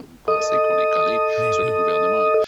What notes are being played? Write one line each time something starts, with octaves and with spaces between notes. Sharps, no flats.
A4 D#5 D#6